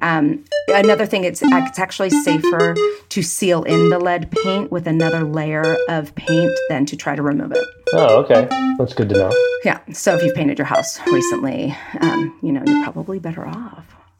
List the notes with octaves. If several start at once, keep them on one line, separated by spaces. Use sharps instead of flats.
D5
A4
A4
D4
C4
D4
D4
F4
G#4
G#4
G#4
A4
B4
B4
C5
B4
B4
A4
G#4
B3
C4
B4
B4
C5
E5
F4
E4
D4